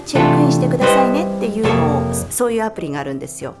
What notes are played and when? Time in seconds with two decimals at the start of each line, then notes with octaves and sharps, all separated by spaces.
0.15 C3 E3 A3 D4 F4 A4
0.81 G3 E4 B4 C5 D#5
1.64 F2 C3 A#3 A4 C#5